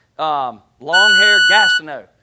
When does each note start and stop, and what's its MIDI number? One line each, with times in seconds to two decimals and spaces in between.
0.93 1.77 90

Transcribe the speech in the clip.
Um, long hair, Gastineau,